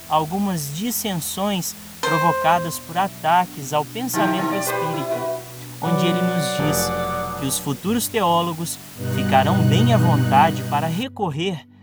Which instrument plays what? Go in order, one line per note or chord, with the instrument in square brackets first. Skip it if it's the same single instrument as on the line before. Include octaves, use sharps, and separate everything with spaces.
[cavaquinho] C5
[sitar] D3 E3 G4
D3 C4
D5
G4 B4 C5
E4
F#4 B4
[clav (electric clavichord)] F#3 B4 [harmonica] D5 F#5
[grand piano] F1
[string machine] G2 B2 D#4 F#6